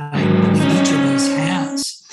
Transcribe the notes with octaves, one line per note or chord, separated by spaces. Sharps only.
G#2 F#3
C#4 D#4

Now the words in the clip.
i believe each of us has